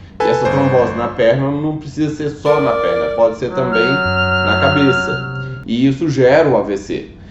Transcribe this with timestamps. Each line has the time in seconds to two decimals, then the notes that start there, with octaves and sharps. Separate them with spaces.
0.20 A4 B4 G#5
0.45 G1 C5
2.46 A#4 D5
3.49 F#3
3.72 F6
4.05 F#2
5.12 C3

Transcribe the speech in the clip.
E essa trombose na perna não precisa ser só na perna, pode ser também na cabeça. E isso gera o AVC.